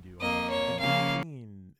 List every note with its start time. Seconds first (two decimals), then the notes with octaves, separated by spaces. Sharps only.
0.21 F2 F3 A#3 D#5
0.50 C#5
0.79 C#3 F3 A#3 C#4 F5